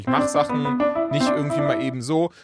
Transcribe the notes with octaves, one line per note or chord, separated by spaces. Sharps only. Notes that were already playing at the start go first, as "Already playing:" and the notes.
C4
D4
D4
B3
B3
D4
E4
E4
C4
D4
E4
D4
E4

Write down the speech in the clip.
Ich mache Sachen nicht irgendwie mal eben so.